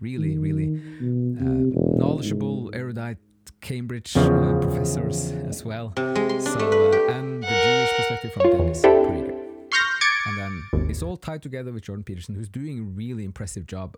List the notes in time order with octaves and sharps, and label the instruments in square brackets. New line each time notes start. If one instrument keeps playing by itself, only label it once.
[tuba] D#3
B2
C3
E1
G#2
[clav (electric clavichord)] E2 C#3 F3
[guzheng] C3
G#3
C6
D4
A3
B4
G4
[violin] A#4 F#5
[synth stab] F4 C#5
E2
C4 D4 E4 G4 A4
C6 C#6 F6 G6 A#6
D6 G#6 A6 C#7 D7
G#1 D#2